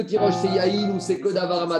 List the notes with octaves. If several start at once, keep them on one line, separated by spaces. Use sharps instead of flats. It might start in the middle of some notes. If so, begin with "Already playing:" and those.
A#2 F3 F#5
F5
F5